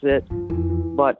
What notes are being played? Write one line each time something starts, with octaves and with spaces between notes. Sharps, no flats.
F2
G2 F3
F2 E3
E3